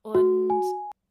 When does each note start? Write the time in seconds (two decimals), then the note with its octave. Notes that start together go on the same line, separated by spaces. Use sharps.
0.15 F#4
0.50 G#5